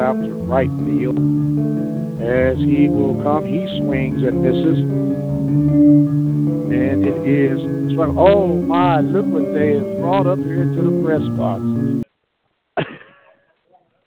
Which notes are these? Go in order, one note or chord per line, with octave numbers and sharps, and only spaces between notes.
A3
E3
F2
C#3
D2
D2
D3
D3
A3
E3
E3
C#2
E2
D3
F3
A2
G3
G3
G3
D2
D2
C#3
F3
C#3
C#3
G3
C#3
D2
D3
D4
D3
D3
D2
E3
G2
G2
E3
C#3
E3
C#3
C#3
E2
F3
F3
C#4
C#3
G3
C#4
G3
A2
G3
C#3
C#3
C#3
C#3
F3
D2
A#2
A#2
A#2
C#3